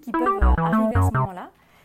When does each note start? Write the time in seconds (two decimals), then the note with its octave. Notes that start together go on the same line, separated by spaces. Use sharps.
0.14 E4
0.26 G4
0.42 B1
0.58 E3
0.73 A3
0.95 F#2
1.14 C3